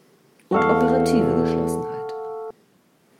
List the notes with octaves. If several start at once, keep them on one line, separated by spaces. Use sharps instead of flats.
E2 F#4 A4 F5